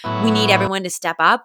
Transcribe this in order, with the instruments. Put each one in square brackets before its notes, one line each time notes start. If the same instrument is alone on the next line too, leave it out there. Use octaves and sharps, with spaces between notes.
[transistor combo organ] A2 F#3 B3 E4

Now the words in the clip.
we need everyone to step up.